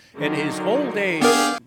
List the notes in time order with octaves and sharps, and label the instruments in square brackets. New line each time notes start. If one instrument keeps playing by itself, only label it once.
[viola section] D3 D#3 F#3
[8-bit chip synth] B3 A#4 [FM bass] D4 [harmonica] G4 G#4 F5